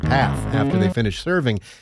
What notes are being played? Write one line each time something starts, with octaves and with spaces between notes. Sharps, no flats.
D#2
C#2
G#1
C#3
F#3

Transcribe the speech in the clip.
path after they finish serving,